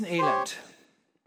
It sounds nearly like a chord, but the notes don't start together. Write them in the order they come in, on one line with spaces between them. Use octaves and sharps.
C5 G4 C#5